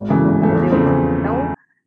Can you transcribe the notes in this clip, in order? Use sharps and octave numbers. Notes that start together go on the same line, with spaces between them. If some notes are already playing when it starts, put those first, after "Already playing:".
Already playing: G#1
F#2 C#3 E3 A3
G#1
F#2 C#3 E3 A3
E2
C#3 F3 A3 C4
E2